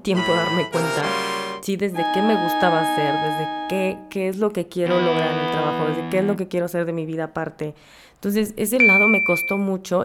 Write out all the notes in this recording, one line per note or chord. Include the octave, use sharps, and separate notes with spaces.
A2 B5
C3 E3 F3 A#3 A#4
C#3 F#3 G3 A#3 F4 C6
D#4 G#5
E2 B3 E4
D7